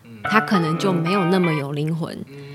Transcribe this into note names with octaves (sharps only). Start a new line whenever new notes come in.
D3 F5 F#5 E6 F#6
A4 G#5 D#6
D3 E3 C4
D#4 G5 D#6
C5 B5 D6